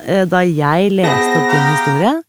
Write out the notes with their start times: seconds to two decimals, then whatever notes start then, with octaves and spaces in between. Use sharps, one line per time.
1.04 B3 C4 G#4 E5 A5 A#6
1.48 G4 F5 A#5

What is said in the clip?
eh, da jeg leste opp din historie